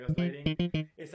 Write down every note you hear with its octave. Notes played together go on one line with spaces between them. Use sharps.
D#3
F3
D#3
F3
D#3